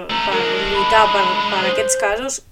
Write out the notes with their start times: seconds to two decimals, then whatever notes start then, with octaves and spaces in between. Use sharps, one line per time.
0.10 A3 C#4 A#5
0.32 G#3 D4 A#4
0.74 B5
1.62 C5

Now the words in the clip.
per lluitar per, per aquests casos,